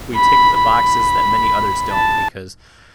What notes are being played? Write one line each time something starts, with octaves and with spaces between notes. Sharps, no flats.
B5
B5
A5